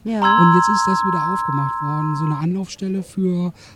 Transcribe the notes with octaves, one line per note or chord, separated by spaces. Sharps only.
A#5 C6 E6 G#6